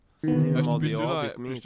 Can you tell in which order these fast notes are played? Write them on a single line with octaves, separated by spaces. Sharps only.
D#3 B3 D3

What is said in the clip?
Jetzt nehmen du? wir mal die du noch, mit.